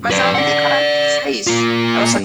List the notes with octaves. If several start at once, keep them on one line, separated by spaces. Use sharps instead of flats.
B4 D5
D5 F#5
A#3 F4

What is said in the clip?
Mas ela não tem coragem de dizer isso. Ela só Sim.